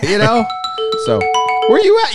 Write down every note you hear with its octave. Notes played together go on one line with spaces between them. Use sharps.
E6
F#5
E6
E6
A4
E6
A4
F#5
B5
F#5
A4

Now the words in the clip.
you know. So, where you at?